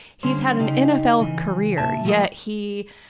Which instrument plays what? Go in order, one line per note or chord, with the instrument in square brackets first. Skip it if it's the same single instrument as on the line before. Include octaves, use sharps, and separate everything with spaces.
[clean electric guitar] D3 G3 C#4 C5
C#3 D#4 G4
C#3 E3
A#2 E5 A5
F3 A3 F4 F#4 A#4 D#5